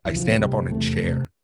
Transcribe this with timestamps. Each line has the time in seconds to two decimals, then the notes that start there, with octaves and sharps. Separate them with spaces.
0.05 D2 E3
0.09 C3
0.16 F3
0.28 B3
0.38 D2 C3 G3
0.70 E2 C3 A3
1.03 C3